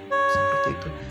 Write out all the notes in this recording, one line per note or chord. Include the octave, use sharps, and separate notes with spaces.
C#5